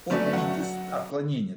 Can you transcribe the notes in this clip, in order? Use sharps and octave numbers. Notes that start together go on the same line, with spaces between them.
D3 F#3 A3 B3 C#4 D4
F#3 F#5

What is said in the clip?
от 500, отклонение